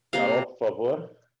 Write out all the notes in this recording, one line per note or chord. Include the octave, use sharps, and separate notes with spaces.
C3 G3 A#3 F5